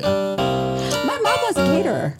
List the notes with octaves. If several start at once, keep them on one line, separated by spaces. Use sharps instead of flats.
G3 D4
C2 C3 A#3 C4
D4 A#4 B5
D5 F5 A5 B5 C#6 D6
F#2 C#4 A#4
A2